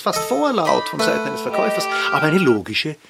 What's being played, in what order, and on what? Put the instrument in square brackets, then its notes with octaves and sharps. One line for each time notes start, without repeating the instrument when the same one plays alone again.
[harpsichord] A4 D#5
[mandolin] D#4 D5 B5
[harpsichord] A3 [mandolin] B4 F#5
[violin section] G4 [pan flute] D#5
[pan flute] F6